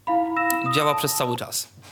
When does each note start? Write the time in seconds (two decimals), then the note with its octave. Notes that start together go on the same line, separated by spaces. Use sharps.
0.07 E4 F5 B5
0.36 E6 A#6 E7
0.66 D#6
0.94 A5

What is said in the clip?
działa przez cały czas.